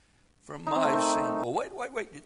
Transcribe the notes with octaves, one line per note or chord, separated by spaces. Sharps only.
D#4
C4
A3
D#3